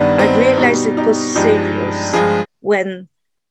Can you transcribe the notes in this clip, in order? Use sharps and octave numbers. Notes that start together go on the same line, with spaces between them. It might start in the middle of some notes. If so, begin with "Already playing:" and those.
Already playing: G2 D#3 G3 B3 D4
C4 D#4
B2 G3 D#4 G4
D#4 G4
G2 F3 G#3 D#4 G4
G2 F3 G#3 F4 G#4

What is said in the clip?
I realized it was serious when